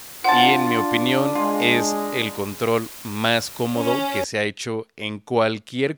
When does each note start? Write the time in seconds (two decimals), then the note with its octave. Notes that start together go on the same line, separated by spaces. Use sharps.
0.24 D4 F4 C5 F#5 A5
1.35 G#3 F4
3.77 C#4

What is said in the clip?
Y en mi opinión es el control más cómodo que se ha hecho en cualquier